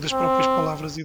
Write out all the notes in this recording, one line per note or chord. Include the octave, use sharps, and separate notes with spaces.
C4